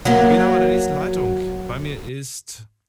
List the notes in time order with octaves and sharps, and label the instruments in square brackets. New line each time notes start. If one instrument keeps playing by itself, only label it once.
[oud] F#3 A#3